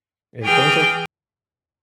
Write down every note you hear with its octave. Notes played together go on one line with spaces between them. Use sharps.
E3 G#4 G5 D6 F6